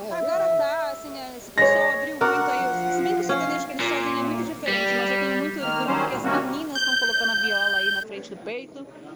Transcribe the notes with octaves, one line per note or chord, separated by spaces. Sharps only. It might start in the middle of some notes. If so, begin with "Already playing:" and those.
E5
G#3 C#5 A#6
D4 F#4 A#4 F#5
F3
C#4 F5
A#2
G3
D#3 A#3 F6
D#3 F#3 G3 C#4 C5
D2 A#2
C3 D#3 G3 A#3 C#4 F#4
G6